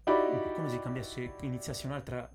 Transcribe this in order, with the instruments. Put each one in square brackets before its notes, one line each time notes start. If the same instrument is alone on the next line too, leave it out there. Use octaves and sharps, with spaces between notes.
[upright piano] D#4 E4 F#4 G4 D5 B5